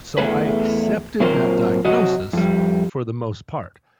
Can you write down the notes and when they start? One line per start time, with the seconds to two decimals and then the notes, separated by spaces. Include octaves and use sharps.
0.18 E2 G2 A3 G#4 B4
1.20 A#2 F#3 C4 F4 A#4 C5
1.84 C3 F#3 F#4 D#5
2.33 F2 G3